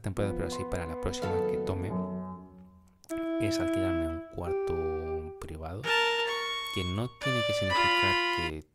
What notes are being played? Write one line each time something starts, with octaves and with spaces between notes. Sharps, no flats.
F3 B3
C6
F#1 D#3 F#4 A4 F5
F#2
E4
G4
A#4 A5
C#6
D5
F4 B5